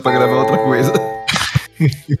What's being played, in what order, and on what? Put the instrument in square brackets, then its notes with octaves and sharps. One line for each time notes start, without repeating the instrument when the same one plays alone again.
[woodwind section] A2 [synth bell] G5 A5 A#6